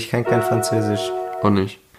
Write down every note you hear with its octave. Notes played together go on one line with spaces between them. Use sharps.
F#4 A#4 E5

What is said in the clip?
Ich kann kein Französisch. Auch nicht.